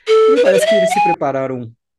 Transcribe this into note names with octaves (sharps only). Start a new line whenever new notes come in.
A4
B4
C#5
B4
D#5
E5
F#5
G#5